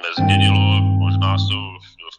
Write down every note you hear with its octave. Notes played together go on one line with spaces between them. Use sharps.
G2 D#3 C4 G5